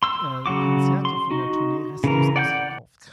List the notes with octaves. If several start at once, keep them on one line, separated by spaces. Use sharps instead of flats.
C6 E6
C#3 F#3 F#4 D6
C6
D#4 F#4
C#3 E3 A#4
D5 F#5 G5 G6